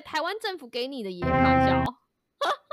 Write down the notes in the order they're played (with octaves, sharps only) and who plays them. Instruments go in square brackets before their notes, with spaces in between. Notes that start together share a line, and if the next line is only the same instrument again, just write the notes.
[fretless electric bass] E2 [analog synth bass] C3 [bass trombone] C4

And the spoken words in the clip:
台湾政府给你的耶，开玩笑。